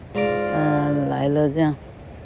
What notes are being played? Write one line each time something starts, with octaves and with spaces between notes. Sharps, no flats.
G#2 F4 D5 A#5 D6